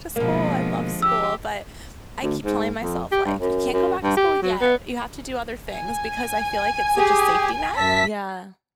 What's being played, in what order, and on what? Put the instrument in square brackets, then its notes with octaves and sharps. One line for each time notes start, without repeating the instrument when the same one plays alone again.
[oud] B2 A#3 [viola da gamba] D3 F3 G#3
[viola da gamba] G4 [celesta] E6
[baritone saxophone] D2
G#2
F2
G4
G2
F#2
F#2
G2
G4
F#3
B3
[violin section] G#5
[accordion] G4 G#4
[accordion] F#2 E5 A5 [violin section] B6